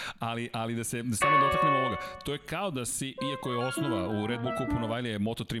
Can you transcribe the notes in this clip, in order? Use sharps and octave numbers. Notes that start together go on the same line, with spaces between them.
F#4 C#5 D5
C5
C#5
F6
E4
G5
A#3
E5
D4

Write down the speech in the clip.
ali, ali da se da samo dotaknemo ovoga. To je kao da si, iako je osnova u Red Bull kupu Novajlija je Moto3